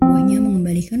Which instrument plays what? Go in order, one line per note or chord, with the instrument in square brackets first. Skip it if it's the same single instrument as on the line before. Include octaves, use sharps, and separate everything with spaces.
[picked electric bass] C4